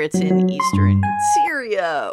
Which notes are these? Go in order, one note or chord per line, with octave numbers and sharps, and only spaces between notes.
F#3
F#3
C6
G2
G#5